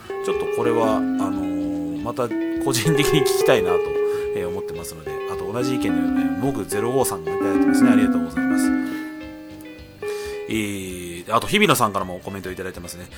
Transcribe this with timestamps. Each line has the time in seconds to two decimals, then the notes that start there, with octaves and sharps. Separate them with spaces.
0.10 G4
0.28 G#4
0.47 G#4
0.65 D#4
0.83 C4
1.20 D4
2.31 E4
2.85 G#4
2.95 G4
3.05 F#4
3.14 G4
3.41 A4
3.68 G#4
3.96 G#4
5.06 G4
5.61 D4
5.89 C4
6.16 C#4
6.72 G4
7.27 G4
7.40 D4
7.55 C#4
7.68 C4
7.82 B3
8.37 C4
8.51 D#4
8.64 D#4
8.92 D#4
10.02 G#4